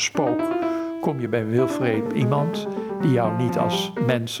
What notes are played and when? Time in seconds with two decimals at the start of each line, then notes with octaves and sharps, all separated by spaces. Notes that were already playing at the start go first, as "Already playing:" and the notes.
0.15 D4
0.27 D#4
0.39 E4
0.51 F4
0.62 E4
1.58 E4
1.70 D4
1.81 C4
1.94 A#3
2.06 A3
2.22 G#3
2.37 A3
2.53 G#3
2.65 G3
2.76 A3
2.89 G3
3.00 F#3
3.24 F3
3.49 F3
3.60 F3
3.72 G3
3.97 A#3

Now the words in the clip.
spook. Kom je bij Wilfred iemand die jou niet als mens